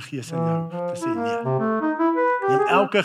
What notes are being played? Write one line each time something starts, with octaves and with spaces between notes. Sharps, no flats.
E3
F3
E4
A#3
C3
A3
D#4
E4
B4
G4
G#4
C4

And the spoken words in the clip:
Gees in jou te sê nee. Neem elke